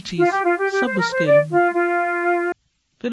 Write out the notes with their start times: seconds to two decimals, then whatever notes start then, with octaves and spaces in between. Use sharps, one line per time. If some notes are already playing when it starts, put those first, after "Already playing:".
0.17 F4
0.30 G4
0.43 F4
0.57 G4
0.71 G4
0.84 C5
0.97 A#4
1.11 C5
1.24 D5
1.51 F4
1.72 F4